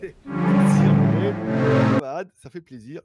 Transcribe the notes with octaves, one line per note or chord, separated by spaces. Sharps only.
D3 F3 G3 C#4
A2
A2 C3 A3 C4 C#4 D#4